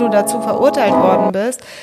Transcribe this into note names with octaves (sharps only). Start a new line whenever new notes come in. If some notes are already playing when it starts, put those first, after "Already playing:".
Already playing: C#3 E3 A3 G#4
C3 D#3 G#3 B3 G4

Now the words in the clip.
du dazu verurteilt worden bist,